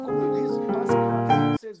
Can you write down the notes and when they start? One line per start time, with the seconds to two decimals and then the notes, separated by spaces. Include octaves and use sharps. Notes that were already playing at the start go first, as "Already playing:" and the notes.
Already playing: C4
0.08 D3 G#4
0.29 C4
0.49 A#3
0.69 G3
0.89 A#2 A#4
1.09 A#2
1.29 D3 G5